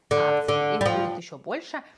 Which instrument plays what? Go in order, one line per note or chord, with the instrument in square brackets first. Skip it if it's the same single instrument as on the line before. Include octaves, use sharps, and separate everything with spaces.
[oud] D3
D3
G3
F3